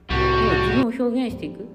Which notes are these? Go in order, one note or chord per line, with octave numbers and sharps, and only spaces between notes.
C2 A2 C3 G3 F#4